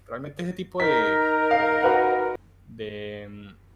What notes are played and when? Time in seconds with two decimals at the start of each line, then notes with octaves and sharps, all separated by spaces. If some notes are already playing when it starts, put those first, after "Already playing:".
0.80 D#4 A#4 B6
1.51 F5
1.82 F#4 B4 F#5